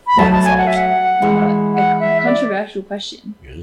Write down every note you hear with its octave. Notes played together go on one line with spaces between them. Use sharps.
B5
F#3 A3 A5
A5
G#5
F#5
E5
F#5
E3 G#3
F#5
E5
D5